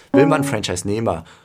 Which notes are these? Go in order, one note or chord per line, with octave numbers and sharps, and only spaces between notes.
C#4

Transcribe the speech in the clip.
Will man Franchise-Nehmer